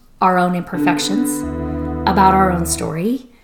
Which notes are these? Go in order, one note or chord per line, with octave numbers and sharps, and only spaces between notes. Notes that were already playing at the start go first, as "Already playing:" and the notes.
D3 B3
D#2 E4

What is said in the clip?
our own imperfections, about our own story,